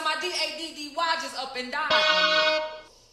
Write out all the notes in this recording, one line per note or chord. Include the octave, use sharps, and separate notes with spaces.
D#4 C#6 D#6 F#6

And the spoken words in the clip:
And my D-A-D-D-Y just up and died on me.